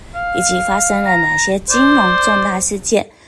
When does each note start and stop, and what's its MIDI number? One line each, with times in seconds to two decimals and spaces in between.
0.15 1.26 77
1.06 1.47 82
1.71 2.62 72
1.71 2.57 74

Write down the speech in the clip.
以及发生了哪些金融重大事件，